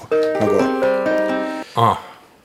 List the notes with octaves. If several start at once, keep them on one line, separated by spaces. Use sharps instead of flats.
D#4 A#4
G4
G#4
C4
G3 C5
D#4
C4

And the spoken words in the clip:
några Ah.